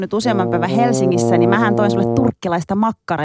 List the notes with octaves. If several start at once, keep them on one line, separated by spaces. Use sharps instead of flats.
A#2
C3
A#2
A#2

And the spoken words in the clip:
nyt useamman päivän Helsingissä, niin mähän toin sulle turkkilaista makkaraa.